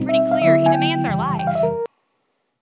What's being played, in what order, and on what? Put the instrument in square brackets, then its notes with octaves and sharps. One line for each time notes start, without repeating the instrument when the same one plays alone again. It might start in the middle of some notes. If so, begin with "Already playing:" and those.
Already playing: [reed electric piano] B2 G3 C4 D#4
E5
F5
D3 F#3 B3 E4 E5
G#5
G5
F2 C#3 E3 G3
G5
F5
E5
A#4